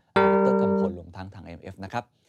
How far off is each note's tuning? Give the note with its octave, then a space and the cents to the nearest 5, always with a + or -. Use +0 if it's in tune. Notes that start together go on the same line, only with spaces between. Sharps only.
G3 +0 A#4 -30